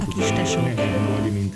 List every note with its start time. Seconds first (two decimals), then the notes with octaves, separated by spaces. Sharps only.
0.19 E3 C4 E4 G4 A4
0.48 A4
0.78 C3 A3 D4 D5
0.92 C5
1.06 G4
1.21 E4